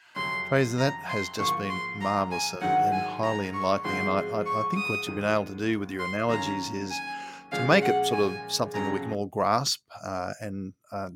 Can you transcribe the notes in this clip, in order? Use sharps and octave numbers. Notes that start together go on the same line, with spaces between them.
F2 C3 F#3 C6
A#5
C6
G#2 F3 A#3 C#6
C6
A#5
G#5
G#2 D#3 F#3 F#5
G#5
A#5
C#6
G#2 F3 G#3 C4 F#4 C6
C#6
D#6
D#2 D#3 F#3
C6
D#3 F#3 A#3 C#4 A#5
G#5
A#2 F3 G#3 C#4 F5
F#5
G#5
F2 C#3 F#3 C#4 G#4 A#5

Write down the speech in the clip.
Fraser, that has just been marvelous and, and highly enlightening. And I, I, I think what you've been able to do with your analogies is to make it sort of something that we can all grasp uh, and uh, at